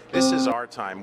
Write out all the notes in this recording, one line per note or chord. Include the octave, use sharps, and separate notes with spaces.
C3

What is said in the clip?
This is our time.